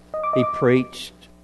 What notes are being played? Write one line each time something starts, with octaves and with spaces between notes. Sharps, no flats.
D#5
D6
D#5
D6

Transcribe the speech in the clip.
He preached